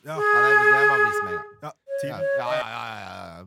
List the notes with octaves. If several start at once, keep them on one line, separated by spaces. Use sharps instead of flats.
G#4
C#5
C#5
D#5